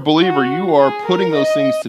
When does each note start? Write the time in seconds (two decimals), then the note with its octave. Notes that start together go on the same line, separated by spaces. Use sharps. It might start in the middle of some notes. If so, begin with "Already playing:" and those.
0.20 F#4
0.77 G#4
1.05 A#4
1.34 D#5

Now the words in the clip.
believer, you are putting those things to